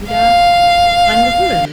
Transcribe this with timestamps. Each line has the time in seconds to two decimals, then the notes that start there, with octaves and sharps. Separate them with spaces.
0.10 F5